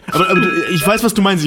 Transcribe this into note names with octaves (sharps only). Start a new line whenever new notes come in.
E6
D#7
E6
D#7
G#6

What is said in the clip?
Aber, aber du, ich weiß, was du meinst.